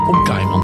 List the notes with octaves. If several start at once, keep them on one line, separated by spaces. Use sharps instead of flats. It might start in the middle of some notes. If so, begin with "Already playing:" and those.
Already playing: G2 D#3 G3 A#5 B5
C6